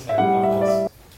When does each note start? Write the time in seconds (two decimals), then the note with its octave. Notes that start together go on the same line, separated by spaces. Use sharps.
0.09 E5
0.18 A2 G3 F#5
0.43 E5
0.61 D5
0.68 E5